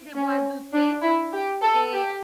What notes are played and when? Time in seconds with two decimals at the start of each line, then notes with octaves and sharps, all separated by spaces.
0.14 C#4
0.73 D4
1.03 E4
1.33 G4
1.62 A4
1.93 G4